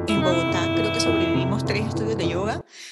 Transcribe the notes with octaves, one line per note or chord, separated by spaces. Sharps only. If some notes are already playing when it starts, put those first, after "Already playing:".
Already playing: G1 F2 E3
E4
C3
D#4
E4
G1
E4
E3
F2
C3
G1
E3
F2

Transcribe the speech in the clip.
En Bogotá creo que sobrevivimos tres estudios de yoga.